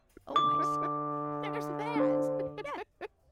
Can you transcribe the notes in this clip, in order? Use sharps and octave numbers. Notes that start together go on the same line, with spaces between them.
D3 D6
D4 C5